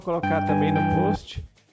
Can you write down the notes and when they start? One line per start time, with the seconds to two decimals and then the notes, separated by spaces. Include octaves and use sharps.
0.23 G2 G5
0.49 G2 G#5
0.75 E3 G5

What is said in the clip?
colocar também no post.